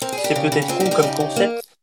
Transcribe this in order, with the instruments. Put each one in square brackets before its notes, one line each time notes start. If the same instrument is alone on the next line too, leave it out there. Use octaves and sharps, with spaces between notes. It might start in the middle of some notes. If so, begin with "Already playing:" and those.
[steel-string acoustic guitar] C4 A#4
G#4
G3
G4 A#4
C#3
C#3
G4
C4 F4 G#4
D#4 G4
G3
D#4 G4
C#3
C#3
A#3